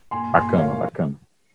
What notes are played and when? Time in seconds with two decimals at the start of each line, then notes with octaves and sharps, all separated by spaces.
0.11 A#2 G#5 C6
0.35 A#2 G#5 C6
0.58 A#3 C#5 F5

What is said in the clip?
Bacana, bacana.